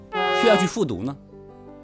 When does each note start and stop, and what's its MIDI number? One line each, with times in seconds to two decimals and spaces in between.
0.15 0.59 54
0.15 0.67 68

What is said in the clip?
却要去复读呢？